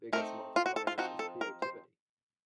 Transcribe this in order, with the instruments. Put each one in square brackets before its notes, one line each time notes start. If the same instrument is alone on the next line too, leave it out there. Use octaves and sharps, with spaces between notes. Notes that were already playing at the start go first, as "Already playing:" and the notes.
[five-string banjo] A3 A#4
C4 D#4
F4
F#4
A4
F4
F3 C4 D#4 F#4
A4
A#4
C5